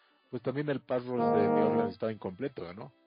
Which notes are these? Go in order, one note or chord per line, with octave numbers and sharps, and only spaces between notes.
G#2 D#3 A#3